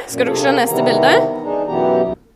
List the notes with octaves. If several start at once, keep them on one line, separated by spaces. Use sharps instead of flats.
F#2 A#2
C3 A#3 F4 G#4 A4
C3 D#3 E3 G3 B3 A#5
G#3 D4 D#4
F#2 B2 E3 B3 G4 A#5